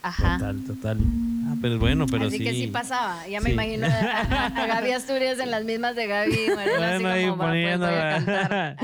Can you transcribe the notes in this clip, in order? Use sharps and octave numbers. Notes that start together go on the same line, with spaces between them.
C4
A#3
C4
B3
C4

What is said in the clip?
Ajá. Total, total. Ah, pero bueno, pero Así sí. que sí pasaba. Ya me Sí. imagino a, a- a Gaby Asturias en las mismas de Gaby. Así Bueno, ahí como, "Va, pues, a cantar".